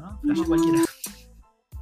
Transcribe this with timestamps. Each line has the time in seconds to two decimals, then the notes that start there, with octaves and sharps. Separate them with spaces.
0.24 D4
0.35 E4
0.46 E4